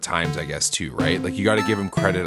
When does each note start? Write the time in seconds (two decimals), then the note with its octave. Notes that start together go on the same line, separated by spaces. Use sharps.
0.24 D3
1.00 G2 D3 C4
1.58 A5 E6 A6
1.97 C#3 E3 E5